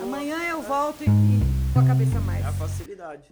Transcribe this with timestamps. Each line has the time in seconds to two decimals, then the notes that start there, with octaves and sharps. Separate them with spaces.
1.07 G#2
1.41 C2
1.76 C3
2.12 F#1